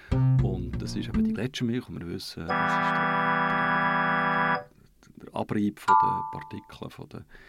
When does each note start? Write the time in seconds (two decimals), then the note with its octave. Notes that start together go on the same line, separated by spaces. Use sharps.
0.12 C3
0.39 A#1
0.73 A#1
1.14 A3
2.49 E3 G3 B3 G#6
5.88 A5 B5 D6 F6